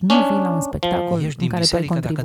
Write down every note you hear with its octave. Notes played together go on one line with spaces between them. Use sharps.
C#4 D4
F3